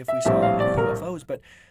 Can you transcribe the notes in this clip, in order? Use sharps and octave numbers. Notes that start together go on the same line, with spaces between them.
E5
A#1 A2 G3 C4 E4 E5
F5
D5
A#4